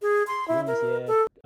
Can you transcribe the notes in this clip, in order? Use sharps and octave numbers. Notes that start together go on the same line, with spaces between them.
G#4
C6
E4
A#4
A4